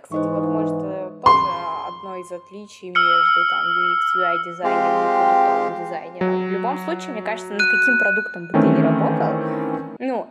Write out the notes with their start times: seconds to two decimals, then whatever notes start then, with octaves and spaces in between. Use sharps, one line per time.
0.12 G#2 E3 D#4 C5 D#5 C#6
1.26 C6
2.95 E6 F6 C#7
4.64 G#3 C4 F4 G4
6.21 F#3
7.59 F#6 D#7
8.54 D#3 E3 A3 C4 C#4